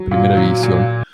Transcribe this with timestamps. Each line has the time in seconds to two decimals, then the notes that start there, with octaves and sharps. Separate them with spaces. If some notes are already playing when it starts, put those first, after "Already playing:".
Already playing: F#3
0.11 A#2
0.37 F#3
0.63 A#2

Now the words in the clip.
primera visión,